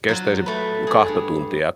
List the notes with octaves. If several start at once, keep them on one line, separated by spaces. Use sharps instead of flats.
F#3 F4
A3 B4
G#4
G2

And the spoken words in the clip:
kestäisi kahta tuntia